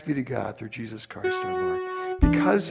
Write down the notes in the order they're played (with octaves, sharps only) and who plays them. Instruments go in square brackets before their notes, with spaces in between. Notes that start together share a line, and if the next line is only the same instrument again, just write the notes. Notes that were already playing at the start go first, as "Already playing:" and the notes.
[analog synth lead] F#4
[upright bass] E3 [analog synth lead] D4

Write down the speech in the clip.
be to God through Jesus Christ our Lord. Because